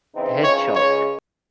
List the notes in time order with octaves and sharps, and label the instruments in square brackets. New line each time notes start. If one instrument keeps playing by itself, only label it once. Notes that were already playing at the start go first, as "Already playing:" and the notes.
[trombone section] C#3 E3 C4 D#4
[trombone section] C#2 C#3 G#3 D#4 [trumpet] C#5
[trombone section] C#2 C#3 G#3 [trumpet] C#5